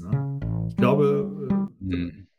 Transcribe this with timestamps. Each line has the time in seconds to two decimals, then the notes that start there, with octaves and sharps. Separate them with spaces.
0.12 C#3
0.42 A1
0.78 G3
1.50 G3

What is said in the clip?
Ne? Ich glaube, äh, mhm.